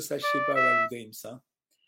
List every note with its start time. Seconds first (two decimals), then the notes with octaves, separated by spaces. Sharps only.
0.24 D5
0.55 E5